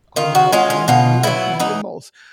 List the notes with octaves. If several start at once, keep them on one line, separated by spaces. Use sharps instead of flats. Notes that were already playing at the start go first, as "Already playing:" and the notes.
D#3 F4
F#4
G#3 C#4 F4
F4
B2 F4
F#3 B3 E4
E3 D#4